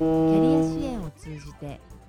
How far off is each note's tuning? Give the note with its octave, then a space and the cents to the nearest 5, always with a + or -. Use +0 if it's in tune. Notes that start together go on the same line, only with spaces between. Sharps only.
E3 -45